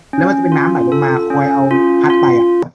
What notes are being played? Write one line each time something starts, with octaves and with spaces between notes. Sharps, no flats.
C#4
F4
A4
C#4
F4
F4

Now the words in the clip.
แล้วมันจะเป็นน้ำไหลลงมาคอยเอาพัดไปอะ